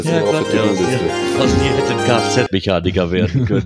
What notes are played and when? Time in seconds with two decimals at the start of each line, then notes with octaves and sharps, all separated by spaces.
0.06 G3 A#4 A#5
0.25 C5 C6
0.45 G#2 C5 C6
0.64 A#4 A#5
0.77 G#5
0.83 G#2 G4 G5
1.09 F4 F5
1.22 C#4
1.34 G#4 G#5
1.60 G3 G#4 G#5
1.79 A#4 A#5
1.98 G#2 G5 G6
2.18 F5 F6